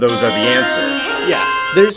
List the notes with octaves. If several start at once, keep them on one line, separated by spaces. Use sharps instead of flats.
C4
D#4 G7
F4 G6 G7
F4
D#4 F6 F7
C#4
G6 G7
C4
A#4 F6 F7
G#4
C5 F6 F7
F6 F7